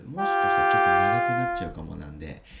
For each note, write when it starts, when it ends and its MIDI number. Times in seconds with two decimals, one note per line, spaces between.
0.18 1.70 65
0.18 1.33 67